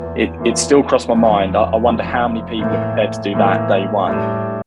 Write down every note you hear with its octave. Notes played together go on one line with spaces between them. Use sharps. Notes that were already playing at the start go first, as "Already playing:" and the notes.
Already playing: E2 E3 A#3 F4
E2 E3 A#3 F4
F1 F2 E3
F1 F2 E3
A2 E3 A#3
A2 E3 A#3
A2 G3 D4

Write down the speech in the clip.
it, it still crossed my mind. I, I wonder how many people are prepared to do that day one